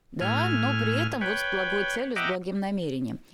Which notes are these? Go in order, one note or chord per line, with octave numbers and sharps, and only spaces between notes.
A2 G#5 F6
B4 C#5 G5
D#5 E5 F#5 G5 A#5 D6